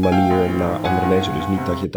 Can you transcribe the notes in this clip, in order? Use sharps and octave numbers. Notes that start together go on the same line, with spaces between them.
G#5
A3 F5 G5
A#1
E3
G#2
G#1 F#5 G#5
G2
G2
G2
C3